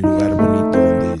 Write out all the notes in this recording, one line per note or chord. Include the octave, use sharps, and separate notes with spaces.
D#4
A3
C4